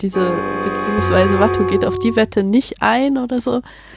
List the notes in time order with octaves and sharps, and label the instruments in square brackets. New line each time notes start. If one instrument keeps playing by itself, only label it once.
[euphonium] G2 [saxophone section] F3 B3 G#4 [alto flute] C#6
[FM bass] F#2 [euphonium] F#4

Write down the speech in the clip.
diese, beziehungsweise Watto geht auf die Wette nicht ein oder so.